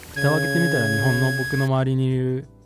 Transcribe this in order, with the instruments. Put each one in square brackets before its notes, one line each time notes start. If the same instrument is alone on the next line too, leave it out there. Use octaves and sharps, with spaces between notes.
[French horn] C#3 [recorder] G#6